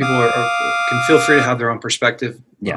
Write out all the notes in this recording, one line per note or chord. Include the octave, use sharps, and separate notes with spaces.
F5 D6 D#6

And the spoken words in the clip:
people are, are, can feel free to have their own perspective yeah.